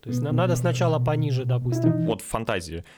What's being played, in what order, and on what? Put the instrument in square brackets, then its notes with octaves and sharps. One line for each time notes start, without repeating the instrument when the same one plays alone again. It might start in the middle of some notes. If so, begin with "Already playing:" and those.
[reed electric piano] B2 B3
B2
B2
B2
B2
B2
B2
B2
E4
E3 D#4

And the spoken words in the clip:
То есть надо сначала пониже, допустим. Вот фантазии